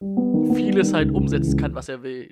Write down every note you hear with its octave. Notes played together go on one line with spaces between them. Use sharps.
G3
B3
D#3
B3
G3
D#3
C#2
C#2
E3
C#2